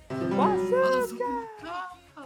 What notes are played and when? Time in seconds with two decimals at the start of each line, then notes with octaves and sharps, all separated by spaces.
0.10 C3
0.21 F3
0.31 G3
0.42 F#3